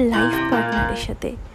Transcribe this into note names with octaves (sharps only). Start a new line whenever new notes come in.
A#2 E3
C3
A#2 A#3 F4 A#4
A#2